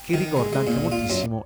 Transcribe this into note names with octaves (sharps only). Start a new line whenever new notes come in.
D#3
G#3
G#3
A#2
F4
F#2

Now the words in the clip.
che ricorda anche moltissimo